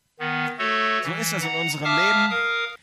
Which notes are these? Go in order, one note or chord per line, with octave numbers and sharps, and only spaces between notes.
D#3 B3
A3 F#4 A4 C#5
E3
F#5 A#5
E5 F5 A5 D6 D#6 F6
A#4 F5 D#6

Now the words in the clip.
So ist das in unserem Leben.